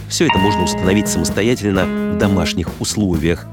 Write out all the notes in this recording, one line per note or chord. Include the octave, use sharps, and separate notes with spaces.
G#3 A#5
G#3